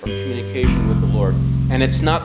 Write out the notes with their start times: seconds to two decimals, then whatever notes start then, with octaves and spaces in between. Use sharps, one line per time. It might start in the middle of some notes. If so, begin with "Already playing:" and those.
0.06 G2
0.63 F1 C2